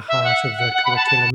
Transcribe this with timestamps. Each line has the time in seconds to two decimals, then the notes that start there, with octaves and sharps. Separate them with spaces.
0.08 E5
0.24 F#5
0.57 F#5
0.74 F#5
0.84 B5
0.90 F#5
0.96 A5
1.06 A5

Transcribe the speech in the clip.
heart of the curriculum